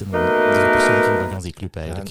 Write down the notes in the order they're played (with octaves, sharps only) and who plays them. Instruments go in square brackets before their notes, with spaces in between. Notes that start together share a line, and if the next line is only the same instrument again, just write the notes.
[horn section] B2 A3 A#3 D#4 A#4 B4